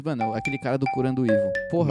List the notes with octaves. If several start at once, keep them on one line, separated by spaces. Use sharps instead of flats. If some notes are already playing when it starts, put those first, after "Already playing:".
G5
D7
G5
C#5
A6